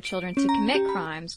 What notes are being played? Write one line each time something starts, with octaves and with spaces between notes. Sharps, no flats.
D7
C#4
A#5
G4
B5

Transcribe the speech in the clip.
children to commit crimes,